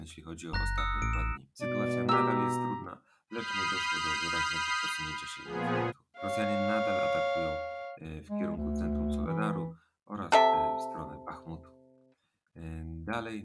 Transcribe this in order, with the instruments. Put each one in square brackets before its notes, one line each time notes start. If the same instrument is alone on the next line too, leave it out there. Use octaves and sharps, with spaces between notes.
[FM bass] F#1 [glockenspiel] A#5 F#6 A#6
[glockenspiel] D#6 E6 C#7
[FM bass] A1 [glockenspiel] D7
[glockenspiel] E7
[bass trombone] B2 [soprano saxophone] D5
[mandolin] G4 E6 [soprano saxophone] A#5
[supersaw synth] B5 D#6 F6 G6 C7
A#2 F3 B3 G#4
[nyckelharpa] C#5 F5
[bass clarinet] G#3
D2
E3
[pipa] C3 A4 E5